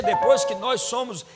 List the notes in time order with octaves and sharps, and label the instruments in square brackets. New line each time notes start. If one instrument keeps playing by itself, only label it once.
[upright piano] F5
A5
C#5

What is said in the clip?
depois que nós somos